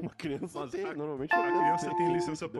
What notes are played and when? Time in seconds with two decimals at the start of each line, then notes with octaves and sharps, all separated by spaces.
1.31 F4 A5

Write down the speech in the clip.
Uma criança Mas tem, a- normalmente uma A criança, criança tem quem licença cuida.